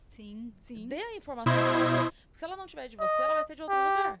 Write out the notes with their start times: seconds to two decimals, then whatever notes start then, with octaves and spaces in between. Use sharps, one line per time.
1.46 B2 E4 C5 D#5 G#6
3.00 D#5
3.69 G4